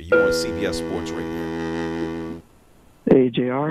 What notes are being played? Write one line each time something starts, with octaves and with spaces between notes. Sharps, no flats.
E2 B4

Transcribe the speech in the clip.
You're on CBS Sports Radio. Hey, JR.